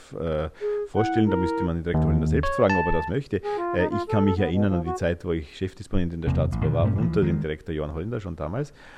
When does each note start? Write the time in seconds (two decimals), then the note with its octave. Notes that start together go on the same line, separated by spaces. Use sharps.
0.61 G#4
0.95 E4 F#5
1.27 A#4
1.94 D#2
2.43 C#5
2.70 A5
3.44 G#4
3.58 F4
3.79 D#4
3.91 F4
4.09 A4
4.25 A4
4.38 B3
4.52 B2
4.69 F3
4.86 F#4
6.27 F#1 E2 C3 A#3
6.52 A1
6.63 A#2 D3 D#3 F3
6.82 G2 A#2 A3 C#4
6.97 D2 E3 F3
7.22 D#3 G#3